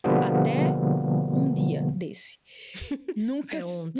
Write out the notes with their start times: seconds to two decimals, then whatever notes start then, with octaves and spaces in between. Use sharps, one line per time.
0.04 B2 D3 F3 G3 A#3 B3